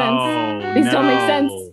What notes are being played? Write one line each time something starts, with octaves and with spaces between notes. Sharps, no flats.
D#4
F#4
G4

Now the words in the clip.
no, these don't make sense.